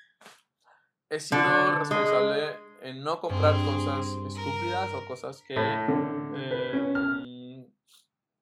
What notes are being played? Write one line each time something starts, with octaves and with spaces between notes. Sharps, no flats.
D3
G#3
G2 C4 G#4
A#4
A2
D3
B4
C#4
F6